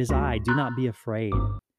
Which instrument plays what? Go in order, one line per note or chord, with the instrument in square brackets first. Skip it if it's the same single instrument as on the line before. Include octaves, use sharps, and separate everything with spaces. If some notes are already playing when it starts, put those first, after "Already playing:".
[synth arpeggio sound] D2 G#3 F#4 A#6
A#5 C6 E6 F#6 A6
G1 G#2 D6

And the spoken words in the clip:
is I, do not be afraid.